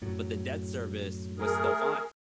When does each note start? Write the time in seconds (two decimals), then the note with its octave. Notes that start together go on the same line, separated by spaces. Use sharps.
0.02 F#2 A2 F#3
1.39 A3 G#4 A#4